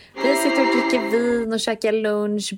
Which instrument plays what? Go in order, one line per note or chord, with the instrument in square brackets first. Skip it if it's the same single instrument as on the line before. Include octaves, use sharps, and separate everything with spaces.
[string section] C#4 E4 G4 C5 A#5 C7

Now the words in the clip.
Vi sitter och dricker vin och käkar lunch.